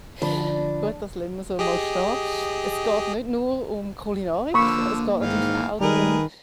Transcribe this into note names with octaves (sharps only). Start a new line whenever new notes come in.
D3 F3 D4 B5
G4 G#4 D#5
D3 F3 A#3 B5 C#6 E6
G#2 D#3 E3 F5
D#3 G3 G#4 A#4 B4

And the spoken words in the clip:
Gut, das lassen wir so mal stehen. Es geht nicht nur um Kulinarik, es geht natürlich auch darum,